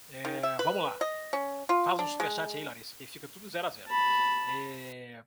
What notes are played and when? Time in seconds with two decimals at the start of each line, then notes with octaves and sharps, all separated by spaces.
0.25 D#3
0.43 E5
0.59 B4
1.01 D#5
1.33 C#4
1.69 F4
1.99 D4
2.20 G#3
3.88 A5 B5